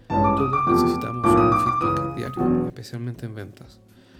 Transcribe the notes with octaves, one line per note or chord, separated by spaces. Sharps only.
A1 G2 E3 G#3 C#4 A5
D6
D#6
D6
E2 C3 F3 A3 D6
B1 A2 F3 A#3 D6
D#6
D6
D6
C#2 C#3 E3 D#6
E1 E2 B2 F#3